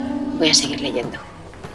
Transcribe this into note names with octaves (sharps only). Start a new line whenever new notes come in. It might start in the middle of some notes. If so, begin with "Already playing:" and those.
Already playing: B3 C#4
D4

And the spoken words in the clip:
voy a seguir leyendo.